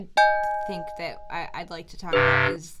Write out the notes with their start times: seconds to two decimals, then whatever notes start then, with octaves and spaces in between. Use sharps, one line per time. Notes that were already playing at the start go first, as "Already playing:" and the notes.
0.17 D#5 G#5 G6
2.13 G2 C3 B4